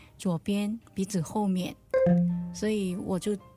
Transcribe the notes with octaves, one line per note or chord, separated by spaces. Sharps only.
C5
F3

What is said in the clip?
左边鼻子后面，所以我就